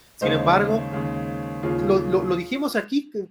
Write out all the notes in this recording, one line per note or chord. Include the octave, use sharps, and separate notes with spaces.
D#2 C#3 G#3 C5 D#5
D#2 C#3 G#3
D#2 C#3 G#3 F4 G#4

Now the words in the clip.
Sin embargo, lo, dijimos aquí,